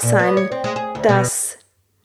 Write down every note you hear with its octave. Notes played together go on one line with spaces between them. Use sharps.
A#2
B3
C#5
C4
G#3
G#4
D2
B2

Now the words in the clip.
sein, dass